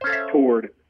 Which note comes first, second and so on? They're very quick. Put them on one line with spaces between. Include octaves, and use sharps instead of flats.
C5 C#4 A4 F5 E5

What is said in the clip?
toward